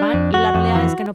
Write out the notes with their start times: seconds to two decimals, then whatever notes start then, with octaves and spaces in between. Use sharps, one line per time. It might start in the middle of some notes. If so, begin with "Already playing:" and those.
Already playing: D4
0.14 F2
0.34 F2 F#4
0.55 F2
0.75 E3